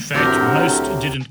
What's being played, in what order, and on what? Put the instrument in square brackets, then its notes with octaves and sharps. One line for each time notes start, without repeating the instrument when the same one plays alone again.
[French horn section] A2 D3 F#3 [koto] C4 G4 A#4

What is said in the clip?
fact, most didn't